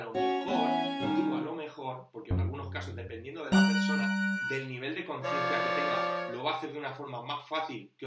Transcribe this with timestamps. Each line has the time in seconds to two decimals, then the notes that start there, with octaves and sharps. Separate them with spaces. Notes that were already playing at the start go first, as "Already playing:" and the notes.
0.15 C#4 F#4 C#5
0.48 E3 B3 C#4 G#5
1.00 D#3 G3
2.31 F#2
3.52 G3 A#5 F#6 D7
5.24 F3 C#5 D5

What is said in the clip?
lo mejor, digo a lo mejor, porque en algunos casos, dependiendo de la persona, del nivel de conciencia que tenga, lo va a hacer de una forma más fácil que